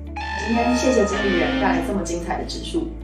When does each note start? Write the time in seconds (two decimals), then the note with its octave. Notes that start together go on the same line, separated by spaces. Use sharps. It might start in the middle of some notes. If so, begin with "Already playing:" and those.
0.17 G#5 A5
0.55 A#4 D#5
1.13 A#3 C4 D5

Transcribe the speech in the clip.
今天谢谢经理人带来这么精彩的指数，